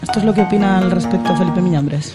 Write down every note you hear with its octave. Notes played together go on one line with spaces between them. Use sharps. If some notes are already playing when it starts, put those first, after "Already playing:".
F#5
D#3
F3 F#5
A#3
A#3
A#2
A#3 G#5
D#3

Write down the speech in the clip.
¿Esto es lo que opina al respecto Felipe Miñambres?